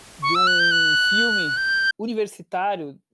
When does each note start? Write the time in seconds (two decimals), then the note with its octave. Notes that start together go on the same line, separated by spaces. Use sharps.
0.23 C#6
0.35 E6
0.47 F#6
0.59 G6
0.71 F#6
1.57 G6